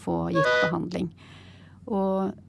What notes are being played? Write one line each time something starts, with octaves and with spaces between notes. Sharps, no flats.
C#5
B4 D#5